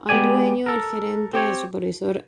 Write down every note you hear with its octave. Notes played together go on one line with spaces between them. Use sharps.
G#3 B3 G4 D5 G#5
A4 A#4
C4 G4 C#5